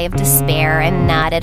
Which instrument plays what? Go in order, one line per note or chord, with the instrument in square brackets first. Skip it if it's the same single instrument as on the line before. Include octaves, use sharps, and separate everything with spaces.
[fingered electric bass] C#3